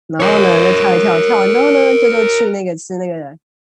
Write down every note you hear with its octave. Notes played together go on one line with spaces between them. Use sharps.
A#4 C#5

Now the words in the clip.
然后呢，就跳一跳，跳完之后呢，就就去那个吃那个